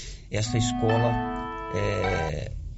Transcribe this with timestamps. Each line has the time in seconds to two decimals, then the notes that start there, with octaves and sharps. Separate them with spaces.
0.45 A3 B3
0.89 A4 A5
1.22 E4
2.04 E5 F#5 G5 B5 G6